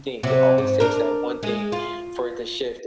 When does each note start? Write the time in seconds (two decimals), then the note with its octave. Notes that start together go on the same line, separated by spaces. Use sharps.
0.23 C3 F#3
0.58 G#2
0.80 D4 A#4
1.43 G#3
1.72 F4